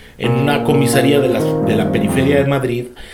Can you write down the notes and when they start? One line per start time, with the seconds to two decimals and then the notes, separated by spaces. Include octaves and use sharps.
0.24 A#2
0.47 A#2
0.70 A#2
0.93 F4
1.17 C4
1.39 D#3
1.62 G2
1.86 C4
2.09 F2